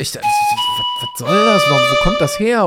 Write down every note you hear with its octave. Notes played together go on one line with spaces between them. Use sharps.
G#5
B5
D5 D#6